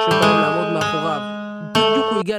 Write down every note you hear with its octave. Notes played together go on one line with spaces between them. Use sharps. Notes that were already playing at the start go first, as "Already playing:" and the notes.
Already playing: A3
G3
G#3
G#3
A3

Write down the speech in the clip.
שבהם לעמוד מאחוריו. בדיוק הוא הגיע